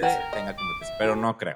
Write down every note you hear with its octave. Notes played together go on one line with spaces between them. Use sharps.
A#4 F#5 G5
A#4
D#5
D6
E5
F#4 A4 G#5